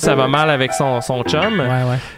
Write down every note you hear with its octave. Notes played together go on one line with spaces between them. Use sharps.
D#3 G#3 E4 G#4
F#5 D#6 A6 C#7
E5 F#5 G5
G4
F2
F#6 G#6 A6 B6 C#7 F7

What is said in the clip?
ça va mal avec son son chum Ouais, ouais.